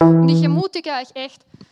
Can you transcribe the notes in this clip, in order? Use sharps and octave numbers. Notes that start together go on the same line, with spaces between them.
E3